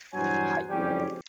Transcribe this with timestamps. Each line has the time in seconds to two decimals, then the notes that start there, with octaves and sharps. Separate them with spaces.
0.14 E2 G2 B2 F#3 C5 G#5
0.70 F#1 F2 G#2 G3 C#4 G4